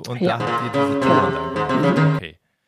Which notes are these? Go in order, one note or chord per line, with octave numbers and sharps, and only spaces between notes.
G#2
A#2
C#3
C3
G#2
C3
C#3
D#3